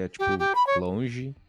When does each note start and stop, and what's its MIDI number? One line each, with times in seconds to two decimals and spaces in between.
0.19 0.35 67
0.39 0.53 67
0.55 0.65 83
0.66 0.76 73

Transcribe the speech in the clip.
é, tipo, longe.